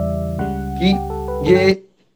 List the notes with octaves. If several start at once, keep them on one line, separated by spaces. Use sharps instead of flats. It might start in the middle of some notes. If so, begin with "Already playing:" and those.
Already playing: E2 C#3 E3 G3 D5 E5
C#2 C#3 G3 F#5
G4
A4
B4
G2 D3 F#3 A4
G5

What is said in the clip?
कि ये